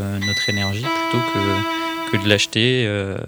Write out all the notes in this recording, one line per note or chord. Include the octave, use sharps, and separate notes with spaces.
B6
E4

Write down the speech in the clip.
notre énergie plutôt que, que de l'acheter.